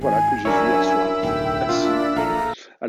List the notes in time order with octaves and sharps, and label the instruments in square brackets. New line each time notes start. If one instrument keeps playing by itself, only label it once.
[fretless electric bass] G#1 [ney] G#5
[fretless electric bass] F#2 [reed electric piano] D4 A#4 C#5 [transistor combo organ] E4 [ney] G#5
[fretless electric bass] D1 B1 [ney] G5
[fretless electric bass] A#2 [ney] D4 [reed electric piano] F4
[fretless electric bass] A#1 [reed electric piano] A4 F5 [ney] A#5